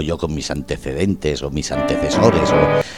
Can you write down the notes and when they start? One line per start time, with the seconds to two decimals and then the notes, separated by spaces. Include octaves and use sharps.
1.72 C#3 C4 D4 E5
2.13 B1 F#2 A2 D#3 G3
2.48 D3 G#3 B3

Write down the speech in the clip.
yo con mis antecedentes o mis antecesores o